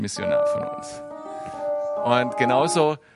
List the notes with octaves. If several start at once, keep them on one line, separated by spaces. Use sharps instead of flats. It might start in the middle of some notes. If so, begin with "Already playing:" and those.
D4
D5
F#5
D#4
G4
D4
G#3
G#4
F4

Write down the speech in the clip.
Missionar von uns. Und genauso